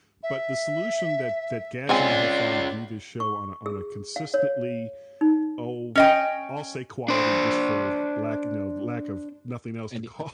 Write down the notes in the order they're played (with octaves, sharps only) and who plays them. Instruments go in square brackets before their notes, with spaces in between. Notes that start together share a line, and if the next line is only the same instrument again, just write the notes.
[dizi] E5
[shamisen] G#3 C4 G#5 [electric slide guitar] C#4 F4 [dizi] D5
[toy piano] C#6
G#4
F5
C#5
D#4
[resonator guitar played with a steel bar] C#4 D#5 G5
[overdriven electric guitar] D4 C5